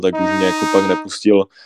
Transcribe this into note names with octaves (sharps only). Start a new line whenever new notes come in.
D#4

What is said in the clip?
tak už mě jako pak nepustil